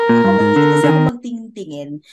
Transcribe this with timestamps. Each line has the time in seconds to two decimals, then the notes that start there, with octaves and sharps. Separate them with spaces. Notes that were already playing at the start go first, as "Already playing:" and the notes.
Already playing: A#4
0.09 A#2
0.24 G2
0.40 G#2
0.56 D3
0.84 D3
0.89 D#3